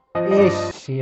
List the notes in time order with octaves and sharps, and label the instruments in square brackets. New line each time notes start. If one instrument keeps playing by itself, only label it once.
[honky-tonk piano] F3 D#5
D#5
G2 D5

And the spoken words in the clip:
Esse